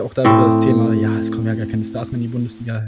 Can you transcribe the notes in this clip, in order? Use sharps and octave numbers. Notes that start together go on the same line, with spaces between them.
A2 C4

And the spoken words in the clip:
Auch da wieder das Thema, ja, es kommen ja gar keine Stars mehr in die Bundesliga.